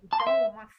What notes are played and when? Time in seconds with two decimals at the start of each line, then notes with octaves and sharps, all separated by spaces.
0.13 A5
0.20 C6
0.27 E5